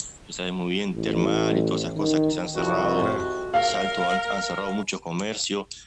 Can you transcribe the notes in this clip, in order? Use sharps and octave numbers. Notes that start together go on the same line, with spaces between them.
A1
D#3
C2 F2 F#4
A#4 F5